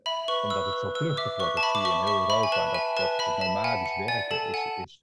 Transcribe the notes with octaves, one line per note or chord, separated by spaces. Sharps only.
E5 B5
B4 C#6
B4 E6
B4
B4 E6
E5 D6
B4 C#6
A5
E5 B5
D6
E5 C#6
E5 C#6
E5 B5
G#5
B4 A5
E5 G#5
B4 A5
E5 B5
E5 A5
F#5 G#5
F#5
D5 G#5
A4 A5
F#5 G#5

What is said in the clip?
omdat het zo vluchtig wordt, dat zie je in heel Europa, dat, dat het nomadisch werken is, is